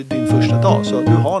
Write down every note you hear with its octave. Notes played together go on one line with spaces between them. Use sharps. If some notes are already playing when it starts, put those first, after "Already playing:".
D#4
A#2
A#2
G#3
D#4
A#2